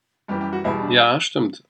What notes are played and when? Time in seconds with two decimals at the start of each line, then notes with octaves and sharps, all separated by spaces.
0.28 F#2 E3 G3 G4
0.41 G4
0.53 F#4
0.64 E2 B2 G3 E4
0.82 D4